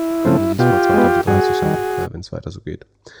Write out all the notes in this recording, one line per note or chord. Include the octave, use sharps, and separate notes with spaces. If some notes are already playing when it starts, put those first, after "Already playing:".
Already playing: E4
C#3 F3 A3 C4
B2 F4 G4
G#3 B3
G2 F#4 G#4
D#3 G3